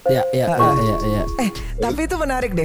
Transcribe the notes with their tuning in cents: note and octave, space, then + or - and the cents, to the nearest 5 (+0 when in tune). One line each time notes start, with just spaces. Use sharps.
C5 +0 F5 +0
E4 +45 G#4 +0 C#6 +0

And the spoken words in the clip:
Ya, ya, ya, ya, ya. Eh, tapi itu menarik deh.